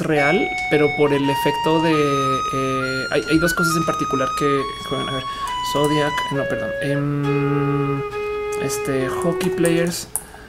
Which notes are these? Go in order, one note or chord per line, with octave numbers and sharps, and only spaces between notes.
F#5
A#5
B5
A#5
D#6
F6
F#6
F6
D#6
C#6
B5
C#5
G#4
G#4
F#4